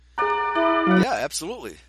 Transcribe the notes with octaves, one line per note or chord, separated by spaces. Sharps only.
G#4 D5 F#5 A#5
E4 D5
F#3 F5 F#5